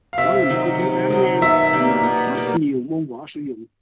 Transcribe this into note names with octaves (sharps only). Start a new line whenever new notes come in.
F5
C3 E5
D#3 F#3
C3
D#3 F#3
B2 E5
G3 A#3
B2
G3 A#3